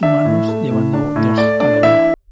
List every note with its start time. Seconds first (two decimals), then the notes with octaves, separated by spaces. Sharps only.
0.03 D4 E5
0.25 A2
0.48 A3
0.71 A2
0.93 D4
1.16 A2
1.38 A3 D5
1.60 D4 D5
1.83 E3 E5